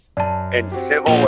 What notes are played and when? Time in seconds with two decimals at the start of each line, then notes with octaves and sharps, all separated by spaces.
0.17 F#2 D5 A5
0.72 C4 F#4 G4
1.08 A#2 F3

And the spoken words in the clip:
and civil